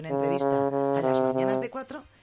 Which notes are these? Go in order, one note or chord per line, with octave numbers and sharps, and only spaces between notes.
C#3
C#3
C#3
C3
C3